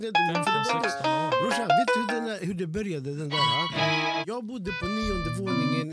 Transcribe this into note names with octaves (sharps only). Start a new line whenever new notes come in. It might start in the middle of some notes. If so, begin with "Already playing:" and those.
G#5
D4
A4
A#3
C#3
D#4
C5
C#3
F5
B4
D#3
B5 C#6
D#3 E4 G#5
C#3 B4
D5
D1
A#2
C#3 B3 C4 D5